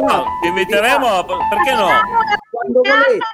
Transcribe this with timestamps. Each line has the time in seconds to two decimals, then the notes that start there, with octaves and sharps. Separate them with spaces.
0.03 G#5
0.10 A5
0.26 B5
0.42 A5
1.33 B5
1.40 A5
1.56 G#5
1.72 A5
1.88 B5